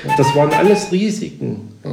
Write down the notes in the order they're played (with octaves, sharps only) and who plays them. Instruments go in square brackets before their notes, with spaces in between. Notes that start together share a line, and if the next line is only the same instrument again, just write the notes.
[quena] A5
A#5
A5
G#5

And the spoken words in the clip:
Das waren alles Risiken